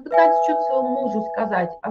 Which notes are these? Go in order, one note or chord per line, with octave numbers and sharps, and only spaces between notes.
B4 E5 G#5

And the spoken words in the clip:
пытается что-то своему мужу сказать, а